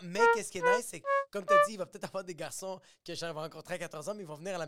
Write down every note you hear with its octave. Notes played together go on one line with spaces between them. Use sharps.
A#4
B4
C#5
D5